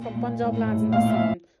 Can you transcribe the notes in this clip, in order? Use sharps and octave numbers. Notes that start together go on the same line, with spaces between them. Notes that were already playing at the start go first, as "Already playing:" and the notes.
Already playing: A#2
A#2
A2
A2
A#2 F5
E5
A#2